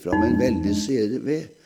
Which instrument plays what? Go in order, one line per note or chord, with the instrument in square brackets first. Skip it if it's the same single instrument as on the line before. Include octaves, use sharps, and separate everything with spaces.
[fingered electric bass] F2 [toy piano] D#4
[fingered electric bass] F3 G#3 D4
F2
F3 G#3 D4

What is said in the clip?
fram en veldig CV.